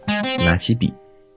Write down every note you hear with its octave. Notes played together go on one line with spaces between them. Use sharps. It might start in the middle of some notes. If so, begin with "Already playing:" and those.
G#3
C4
C4